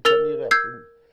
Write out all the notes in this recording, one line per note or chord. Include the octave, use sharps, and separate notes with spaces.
A#4 E6 A6 F7 G7
E6 G6 G#6 C7